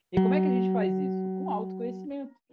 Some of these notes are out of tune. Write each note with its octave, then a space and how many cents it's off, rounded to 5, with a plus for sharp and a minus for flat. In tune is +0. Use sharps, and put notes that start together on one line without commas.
F#3 +30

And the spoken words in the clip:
E como é que a gente faz isso? Com autoconhecimento.